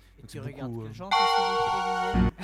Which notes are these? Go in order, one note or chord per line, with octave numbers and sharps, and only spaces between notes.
A#4 F#5 G5 A5 C#6
A#1 F#2 A#2